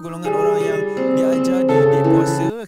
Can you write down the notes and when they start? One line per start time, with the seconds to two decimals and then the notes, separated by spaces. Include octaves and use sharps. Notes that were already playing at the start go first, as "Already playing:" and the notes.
Already playing: D#4
0.24 G3 G#4
0.60 G3
0.97 C4
1.33 C4
1.68 C#3 A4
2.04 E3